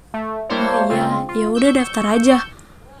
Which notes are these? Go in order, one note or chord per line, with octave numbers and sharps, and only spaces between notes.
A3
G3 A#3 D4 E4 C5 C#5
C#3 G#3 C4 F4
F4
C#6 E6 G6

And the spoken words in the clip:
oh iya ya udah daftar aja.